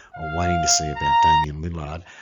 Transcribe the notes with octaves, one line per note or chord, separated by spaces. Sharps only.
F5
A#5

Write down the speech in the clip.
are waiting to see about Damian Lillard